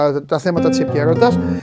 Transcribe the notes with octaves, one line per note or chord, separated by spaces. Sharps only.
C4
B2
A#4
F2